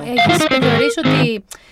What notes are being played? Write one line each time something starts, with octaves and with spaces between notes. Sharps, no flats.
G#2 D#3 F5
F4 F5
D#4 D#5
C4 C5
G#2 D#3 G#3 A#4
D#3 C4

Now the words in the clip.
σου. Έχεις θεωρήσει ότι